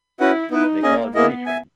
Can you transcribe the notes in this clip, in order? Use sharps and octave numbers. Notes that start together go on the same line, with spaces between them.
C#4 E4 F#4 B4 F#5
B3 D#4 E4 B4
A#3 C#4 G#4 D#5 G#5
A#3 B3 E4 G#4 D#5
E5 G#5